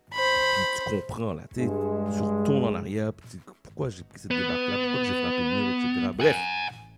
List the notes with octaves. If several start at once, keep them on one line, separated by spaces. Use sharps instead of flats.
C5 B5
G2 G#3
B3
F#5 G#5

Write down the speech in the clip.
puis tu comprends, là, tu retournes en arrière, puis pourquoi j'ai pris cette débarque-là, pourquoi j'ai frappé le mur, etc. Bref.